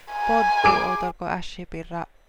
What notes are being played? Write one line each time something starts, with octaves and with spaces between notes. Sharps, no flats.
G#5
G#4 D6 D7